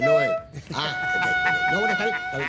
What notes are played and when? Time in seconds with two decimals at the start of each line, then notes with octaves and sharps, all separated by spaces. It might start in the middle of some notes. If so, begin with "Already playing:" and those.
Already playing: E5
0.78 F#5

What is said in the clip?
no es. Ah, ok, ok. No, bueno, está bien. Está bien,